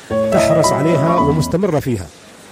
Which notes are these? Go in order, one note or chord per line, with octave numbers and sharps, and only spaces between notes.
A2 C#5
C#5
E5
E4 D#5
D#5
F#3 B5
C#4
C#6
E2 B5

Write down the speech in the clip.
تحرص عليها ومستمرة فيها.